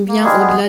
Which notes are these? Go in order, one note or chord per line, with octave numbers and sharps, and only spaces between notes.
A#3
G3 G#3 G#4
B3